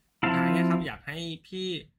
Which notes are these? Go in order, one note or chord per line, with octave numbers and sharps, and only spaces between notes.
F3 A3 C4 E4 F5 A5